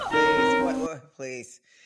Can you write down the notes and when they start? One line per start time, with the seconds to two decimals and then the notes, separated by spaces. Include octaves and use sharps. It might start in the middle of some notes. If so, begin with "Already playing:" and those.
0.12 D#4 A#4
0.25 C#4
0.37 C4
0.48 C#4
0.59 C4